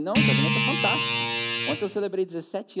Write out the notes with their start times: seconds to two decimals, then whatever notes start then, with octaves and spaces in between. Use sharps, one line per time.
0.16 A#2 C#3 G#3 A3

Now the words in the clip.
Não, casamento é fantástico. Ontem eu celebrei 17